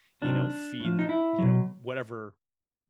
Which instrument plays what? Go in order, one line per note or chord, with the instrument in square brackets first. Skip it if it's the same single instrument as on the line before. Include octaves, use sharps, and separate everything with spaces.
[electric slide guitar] C3 D#3 F#3 D4
A2 F3
D#4
E4
B2 F#3